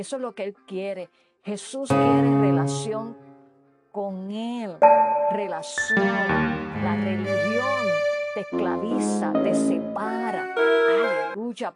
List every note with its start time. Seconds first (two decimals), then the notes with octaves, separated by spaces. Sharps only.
1.90 C#3
4.82 D5 A5
5.78 A6
5.97 G3
6.29 D#2
6.71 G#2
7.26 D5
8.52 F2
8.90 G#2
9.34 A1 C#4 D#5
10.03 F#4
10.57 E4 A#4
11.04 C5 G#5